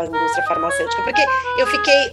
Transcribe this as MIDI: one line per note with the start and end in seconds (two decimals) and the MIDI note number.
0.13 0.31 70
0.34 0.44 79
0.46 0.65 75
0.69 0.81 73
0.87 1.06 70
1.14 1.24 80
1.27 1.38 72
1.45 1.63 71
1.65 1.85 68
1.87 2.03 79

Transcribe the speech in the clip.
a indústria farmacêutica? Porque eu fiquei,